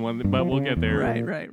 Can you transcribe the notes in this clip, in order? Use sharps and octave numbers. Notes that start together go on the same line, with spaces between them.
G2
F3
C#3
E2
A#2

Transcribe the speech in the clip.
one, but we'll get there. Right, right,